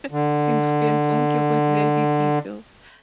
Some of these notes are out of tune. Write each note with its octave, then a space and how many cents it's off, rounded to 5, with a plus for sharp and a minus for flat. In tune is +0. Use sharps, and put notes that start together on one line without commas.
D3 +15